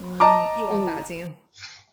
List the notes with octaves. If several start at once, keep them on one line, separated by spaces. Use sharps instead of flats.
D#5 A5 A#5 D6